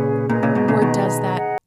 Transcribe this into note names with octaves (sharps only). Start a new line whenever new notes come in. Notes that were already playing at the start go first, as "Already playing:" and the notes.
Already playing: A#2 C#3 C#4 G#4 B4
A#2 G#4 B4 D#5 A#5
A#2 C#3
G#2 B2
A#2 C#3
B2 D#3
G#4 D#5 F#5 A#5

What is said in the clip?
or does that